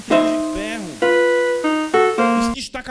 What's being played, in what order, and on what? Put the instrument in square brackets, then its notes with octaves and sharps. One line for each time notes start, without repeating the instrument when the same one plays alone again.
[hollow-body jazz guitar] D#4 C5 E5
[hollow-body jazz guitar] F4 [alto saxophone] B4
[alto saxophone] D#4
[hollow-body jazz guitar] F#4 [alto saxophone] A4
[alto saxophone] A#3 [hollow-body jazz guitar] C5